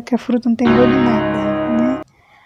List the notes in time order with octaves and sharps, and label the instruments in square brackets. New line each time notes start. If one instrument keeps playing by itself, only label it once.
[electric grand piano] C#2 G#2 F#4 [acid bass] D#4